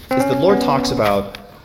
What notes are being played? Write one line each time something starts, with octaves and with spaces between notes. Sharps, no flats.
C4
C#4
B3